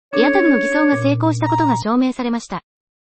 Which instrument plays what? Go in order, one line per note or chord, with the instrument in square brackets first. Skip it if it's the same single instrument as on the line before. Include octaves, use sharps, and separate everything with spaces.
[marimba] C#4 D4 A4 [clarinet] C#5
[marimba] A#2
[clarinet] A#5